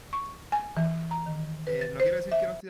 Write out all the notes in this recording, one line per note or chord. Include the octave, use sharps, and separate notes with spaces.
C#6
G#5
E3
A#5
D#3
B4
A6
C5
E5